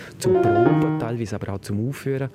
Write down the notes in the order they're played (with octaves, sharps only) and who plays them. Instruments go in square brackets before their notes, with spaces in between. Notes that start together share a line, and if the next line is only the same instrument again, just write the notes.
[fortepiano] F#3
F4
F4
F4
D#3